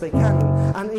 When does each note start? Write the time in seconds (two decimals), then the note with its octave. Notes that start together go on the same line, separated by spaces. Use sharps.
0.13 F#1